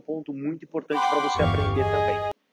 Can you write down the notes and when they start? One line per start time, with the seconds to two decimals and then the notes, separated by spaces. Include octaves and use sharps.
0.95 F#5 G5 B5 C6 D6
1.37 G1 E2 E3 G4 F5 C#6
1.76 G#4 D#5